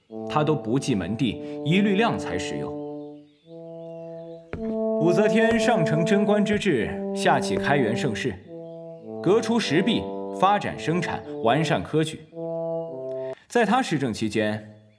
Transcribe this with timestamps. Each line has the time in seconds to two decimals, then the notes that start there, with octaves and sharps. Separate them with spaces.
0.11 A2
0.67 A2
1.23 D3
3.45 E3
4.57 A3
6.79 G3
8.46 E3
9.02 A2
9.57 G2
10.68 A2
11.24 D3
12.35 E3
12.91 C3